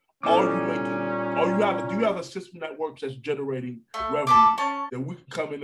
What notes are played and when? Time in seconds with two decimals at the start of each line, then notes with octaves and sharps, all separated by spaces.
0.23 A#2 G3 B3 C#4 D#4 E4 A4 D6
3.94 A3
4.27 A4 B4 D6
4.58 C#4 A5